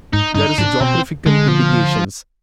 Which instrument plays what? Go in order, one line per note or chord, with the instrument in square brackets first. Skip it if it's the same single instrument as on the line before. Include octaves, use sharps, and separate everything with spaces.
[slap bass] G#2 [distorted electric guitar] D#4
[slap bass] G2 [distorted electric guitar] D#4
[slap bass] G#2 [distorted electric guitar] D4
[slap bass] B2 [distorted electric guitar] C4
[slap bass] D3 [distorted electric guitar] G#3
[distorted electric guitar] F3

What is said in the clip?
there is a geographical indications.